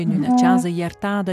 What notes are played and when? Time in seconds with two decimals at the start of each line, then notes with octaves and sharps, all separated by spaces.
0.06 A3
0.12 F#3
0.19 D4
0.25 B3